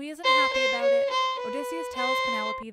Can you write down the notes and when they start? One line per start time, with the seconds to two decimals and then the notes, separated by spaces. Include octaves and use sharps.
0.24 C5
0.53 C5
0.81 C#5
1.09 C5
1.39 B4
1.95 C5